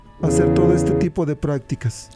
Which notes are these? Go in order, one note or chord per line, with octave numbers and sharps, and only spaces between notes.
E2 C#3